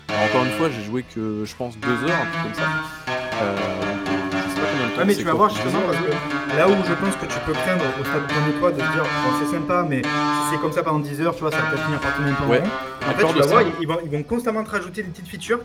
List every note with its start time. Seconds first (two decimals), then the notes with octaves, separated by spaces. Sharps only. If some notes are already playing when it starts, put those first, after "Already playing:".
0.09 G#2
1.82 C#3
2.07 E3
2.33 E3
2.57 D#3
3.07 B2
3.32 A2
3.57 G#2
3.82 G2
4.06 F#2
4.32 F#2
4.56 G2
5.55 G#2
5.74 C3
5.92 E3
6.11 D3
6.30 C#3
6.49 C3
6.68 B2
6.86 C#3
7.05 C3
7.30 A#2
7.54 B2
7.79 C3
8.05 C#3
8.29 D3
8.79 D#3
9.04 D3
10.03 D3
11.52 D#3
11.76 D#3
12.02 C#3
12.27 C#3
12.65 C3
13.01 A#2
13.26 C3
13.51 E3